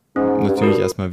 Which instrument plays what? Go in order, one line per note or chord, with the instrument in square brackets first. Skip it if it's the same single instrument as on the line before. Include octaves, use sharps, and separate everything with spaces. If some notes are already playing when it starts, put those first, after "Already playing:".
[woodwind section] G#2 [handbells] C#4
[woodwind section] G2
G#2
[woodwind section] G2 [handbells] F#4 A#4